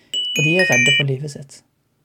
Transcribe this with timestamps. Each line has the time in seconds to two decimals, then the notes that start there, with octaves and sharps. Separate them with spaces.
0.14 F#7
0.36 D#7
0.59 A#6
0.72 D7
0.86 F#7